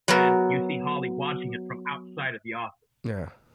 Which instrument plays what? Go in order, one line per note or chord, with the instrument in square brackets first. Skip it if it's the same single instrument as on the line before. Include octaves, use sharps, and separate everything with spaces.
[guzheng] F#3 B3 A#4